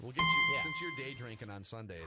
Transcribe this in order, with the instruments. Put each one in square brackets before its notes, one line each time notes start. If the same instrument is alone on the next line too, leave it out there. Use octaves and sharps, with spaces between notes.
[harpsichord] C6